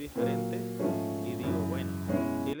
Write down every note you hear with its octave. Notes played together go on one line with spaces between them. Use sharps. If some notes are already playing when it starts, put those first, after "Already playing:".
A#2 F#3 A#3
G#2 F3 A3 C#4
F#2 C#3 E3
B2 G#3 C#4 E4